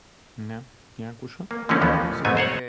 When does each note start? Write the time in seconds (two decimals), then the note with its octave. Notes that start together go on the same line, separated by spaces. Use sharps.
1.51 A#3
1.69 D3 F3 A3 A#3 C#4 D#4
1.81 D#2 E3 F3 A3 B3
2.25 G#2 A3 B3 C4 G#5
2.37 C5 C#5 F#5